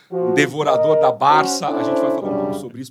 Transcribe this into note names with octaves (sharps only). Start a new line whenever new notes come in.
F3 F#4
A#4 D#5
C#4 F#4 C5
C#4 D4 E4 A4 C5
F#2 C#3 G3 D4